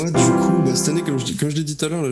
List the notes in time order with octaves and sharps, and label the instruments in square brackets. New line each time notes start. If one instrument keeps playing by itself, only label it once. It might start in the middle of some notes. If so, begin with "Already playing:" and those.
[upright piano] E3 G3 C4 F4